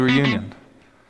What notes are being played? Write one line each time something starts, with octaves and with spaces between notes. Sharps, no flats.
B3
A3